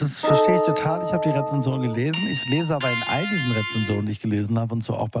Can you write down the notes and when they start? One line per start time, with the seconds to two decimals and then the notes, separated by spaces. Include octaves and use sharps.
0.23 D#4 A4
2.14 A#5
2.82 F4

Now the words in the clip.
Das verstehe ich total. Ich habe die Rezension gelesen. Ich lese aber in all diesen Rezensionen, die ich gelesen habe und so auch bei